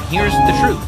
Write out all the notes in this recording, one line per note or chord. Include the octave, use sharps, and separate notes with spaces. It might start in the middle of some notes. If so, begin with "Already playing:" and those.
G#1 C#2 G#5